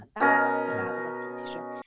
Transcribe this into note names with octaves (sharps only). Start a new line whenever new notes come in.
B2 C#4 A#4 D#5